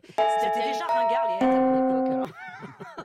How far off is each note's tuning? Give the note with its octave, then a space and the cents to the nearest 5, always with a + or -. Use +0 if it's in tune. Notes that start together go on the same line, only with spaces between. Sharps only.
A4 +0 E5 +0 G#5 +0
E5 +25 A#5 +0
C4 +0 C5 +0 G5 -45